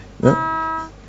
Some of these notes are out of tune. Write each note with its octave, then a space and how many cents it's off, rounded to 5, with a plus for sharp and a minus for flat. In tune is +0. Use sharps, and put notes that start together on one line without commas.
E4 -40